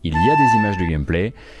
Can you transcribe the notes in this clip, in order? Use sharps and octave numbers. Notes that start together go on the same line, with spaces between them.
A5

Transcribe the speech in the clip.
Il y a des images de gameplay